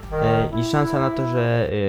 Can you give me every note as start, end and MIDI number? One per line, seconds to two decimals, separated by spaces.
0.10 0.45 51
0.52 1.51 64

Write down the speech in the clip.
e, i szansa na to, że